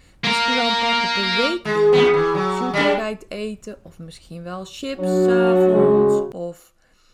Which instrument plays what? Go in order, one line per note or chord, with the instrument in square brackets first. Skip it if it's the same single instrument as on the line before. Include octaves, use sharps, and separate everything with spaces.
[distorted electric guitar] A#3 A#4
[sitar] G#3
E2 B3
E3
F#3
G3 G#3 D4
[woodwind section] F#3 D4 [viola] F#4
[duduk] C#3 [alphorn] G#3